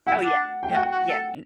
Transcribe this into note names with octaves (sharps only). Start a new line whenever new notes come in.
E4 F#5
D4
G5
F#4 F#5
F#4
A4